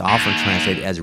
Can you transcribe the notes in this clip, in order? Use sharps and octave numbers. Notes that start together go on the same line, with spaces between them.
D#2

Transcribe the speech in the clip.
often translated as